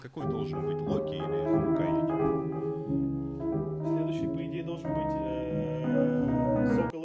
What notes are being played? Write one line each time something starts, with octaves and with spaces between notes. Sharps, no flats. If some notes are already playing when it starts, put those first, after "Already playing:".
E2 D#3 G4
G#4
D#2 D#3 G4
G#4
E4
D#2 C#3 E3 G4
E4
D#4
E4
G#4
D#2 C#3 E3 G4
G#4
C#2 C#3 E3
E4
D#2 D#3 G4
D#4
E4
D#2 C#3 E3
C#2 C#3 E3 D#4
D#2 D#3
B3
C#4
B3
C#2 B2
D#4
C#4
B3
A#3